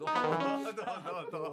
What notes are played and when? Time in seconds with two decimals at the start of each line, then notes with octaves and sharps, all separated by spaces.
0.07 D#4
0.15 B3
0.24 D#3
0.32 E3
0.40 C#4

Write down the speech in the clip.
どうどうどう。